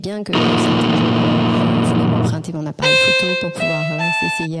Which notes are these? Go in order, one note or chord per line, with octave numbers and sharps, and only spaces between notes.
F#2 A#2 F3 A3 A#3 D#4
C5
E5
A5